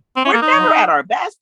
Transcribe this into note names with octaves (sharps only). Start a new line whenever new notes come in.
C4
C#4
A#3
D#4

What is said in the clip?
We're never at our best.